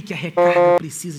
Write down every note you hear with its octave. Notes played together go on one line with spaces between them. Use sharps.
F3
F3